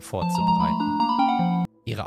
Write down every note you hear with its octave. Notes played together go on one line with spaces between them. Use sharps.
F3 A5
A#5
G#3
A#5
A3 B5
D4 A#5
A#3 A#5
B5
C#4 G5
F#5
F3